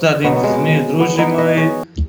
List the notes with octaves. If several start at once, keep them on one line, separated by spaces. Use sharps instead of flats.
B2 F#3 B3
B3
G#3
B3
B3 D#4
B4 D#5
D#5
G#4 C#5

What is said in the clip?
tada intenzivnije družimo i...